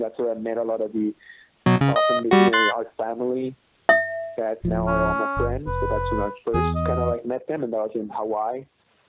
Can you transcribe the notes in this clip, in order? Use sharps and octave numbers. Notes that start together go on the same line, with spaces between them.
B2 F#3
C#3
D#5
G3 F#4
C6 F#6 A6
E5
D1 F3
C#4
G1
F1 B4
E2 G#4
D#5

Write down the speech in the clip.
that's where I met a lot of the awesome visionary art family that now are all my friends. But that's when I first kind of like met them, and that was in Hawaii